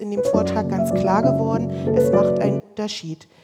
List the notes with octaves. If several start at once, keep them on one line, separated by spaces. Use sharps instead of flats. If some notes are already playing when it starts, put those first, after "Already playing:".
B4
C#5
F#2 D5
F#1
E5
F#3 D5
E5
C#3 E5
F#2
F#1 A4
B4
C#5
F#3 D5
C#3